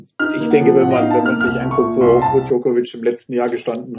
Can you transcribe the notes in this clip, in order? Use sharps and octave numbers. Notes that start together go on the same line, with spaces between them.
D#4 F6
A#3
F#5
F3
A2 F#5
D#5
F5
D#4
A5
A#3 F6
C2 F6
A3
C#6
A#2
C2 C6
C2 A5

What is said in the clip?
ich denke, wenn man, wenn man sich anguckt, wo, wo Djokovic im letzten Jahr gestanden